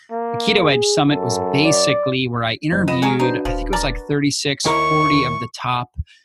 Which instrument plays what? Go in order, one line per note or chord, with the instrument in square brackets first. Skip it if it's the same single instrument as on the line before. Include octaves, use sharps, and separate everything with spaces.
[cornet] A#3
[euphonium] G#4
[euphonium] F#2 [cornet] A4
[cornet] D5
[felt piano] F#1
[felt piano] F3 D#7 E7 [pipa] B3 D#5
[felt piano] G#3 [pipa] F#4 G#4 A#4
[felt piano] D4 F#4 B4 [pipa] D#4 C5
[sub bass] D#1 [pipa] F3
[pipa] A#4 D5 A5
[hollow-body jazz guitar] D#2 E4 A#4 [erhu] C#6